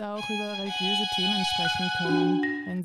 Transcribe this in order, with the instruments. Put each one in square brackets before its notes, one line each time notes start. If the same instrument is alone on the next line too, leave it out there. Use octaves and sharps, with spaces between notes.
[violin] G#5
F#5 G#5
[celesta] F#6
D4 F#4
A#6